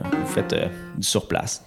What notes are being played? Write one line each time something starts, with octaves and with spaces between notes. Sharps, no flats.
C#4
D#3
C4
F#3
F3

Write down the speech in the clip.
vous faites euh, du surplace.